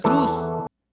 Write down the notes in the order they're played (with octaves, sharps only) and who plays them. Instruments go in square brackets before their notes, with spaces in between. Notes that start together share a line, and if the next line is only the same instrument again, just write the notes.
[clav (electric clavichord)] E2 E3 A4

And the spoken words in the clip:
cruz,